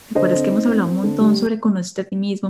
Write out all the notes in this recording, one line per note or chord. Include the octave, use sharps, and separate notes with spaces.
D3 C5 D#5
C4
D#4
C4
C4
D3
G3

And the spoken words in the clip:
¿Te acuerdas que hemos hablado un montón sobre conocerte a ti mismo?